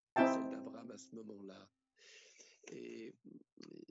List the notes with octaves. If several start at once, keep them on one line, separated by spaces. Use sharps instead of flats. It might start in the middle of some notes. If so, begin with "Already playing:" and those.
C4 D#4 E4 E5 G5 A5